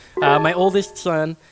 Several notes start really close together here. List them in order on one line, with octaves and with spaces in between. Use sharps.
F#4 D#5 G#4 D5 A5